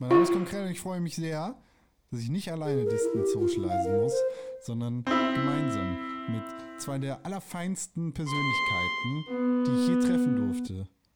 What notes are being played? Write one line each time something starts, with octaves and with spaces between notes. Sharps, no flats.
F4
G#4
A#4
E4
G4
F4
E4
F5
A#4
C5
C4 E4
C6
B3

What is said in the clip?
Mein Name ist Konkret und ich freue mich sehr, dass ich nicht alleine Distant Socializen muss, sondern gemeinsam mit zwei der allerfeinsten Persönlichkeiten, die ich je treffen durfte.